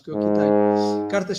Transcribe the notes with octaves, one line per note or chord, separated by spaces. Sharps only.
G#2